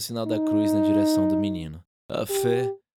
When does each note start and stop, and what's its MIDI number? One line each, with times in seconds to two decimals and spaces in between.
0.26 1.68 63
2.30 2.69 67